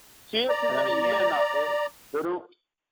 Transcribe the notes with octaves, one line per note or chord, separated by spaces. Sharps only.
D5 A#5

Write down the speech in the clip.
சுய சிந்தனை இல்லைன்னாவே வெறும்